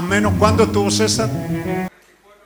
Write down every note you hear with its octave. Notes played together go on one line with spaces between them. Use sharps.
G#2
F#2
E2
F#2
G#2
G#2
B2
C#3
E3
E3
F#3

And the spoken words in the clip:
o menos, ¿cuándo estuvo César?